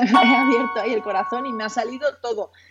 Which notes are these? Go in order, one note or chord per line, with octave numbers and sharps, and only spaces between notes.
F#5 A#5 C#6